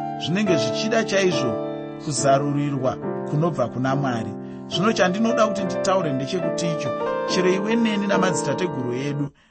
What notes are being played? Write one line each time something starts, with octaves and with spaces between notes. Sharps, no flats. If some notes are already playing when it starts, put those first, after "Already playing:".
Already playing: D3 A3 E4 F5 G5
D3 A3 E4 E5
D3 A3 E4 D5
D3 A3 E4
C3 G3 C4 F4
C3 G3 C4 F4
C3 G3 C4 F4 E5
D5
E5
D5
C3 G3 C4 F4 D5
C5
D5
E5
E5
E3 A3 D4 D5
D5
D5
A#4
C5
E3 A3 D4 C5
A#4
E3 A3 D4 A#4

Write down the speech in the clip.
zvinenge zvichida chaizvo kuzarurirwa kunobva kuna mwari. Zvino chandinoda kuti nditaure ndechekuti icho chero iwe neni namadzitateguru edu